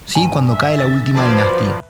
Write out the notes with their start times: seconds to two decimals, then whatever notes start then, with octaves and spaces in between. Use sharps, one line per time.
0.15 G2 G#5
0.48 E5
0.79 D3 A6
1.15 F3 F#3 F#4 B4 C5 D5 A5 G#6